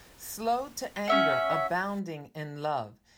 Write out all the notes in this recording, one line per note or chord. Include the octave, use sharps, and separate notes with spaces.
C#4 E5 F#5